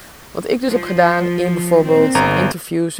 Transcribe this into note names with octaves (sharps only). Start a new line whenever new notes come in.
F3
A#2 C4
G1 A#5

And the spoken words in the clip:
Wat ik dus heb gedaan in bijvoorbeeld interviews.